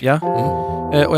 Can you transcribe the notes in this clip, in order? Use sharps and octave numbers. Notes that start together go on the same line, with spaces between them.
F3 G4 C5 F5 A5
A#2
F2
E2
E2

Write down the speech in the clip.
Ja. Mm. Eh, och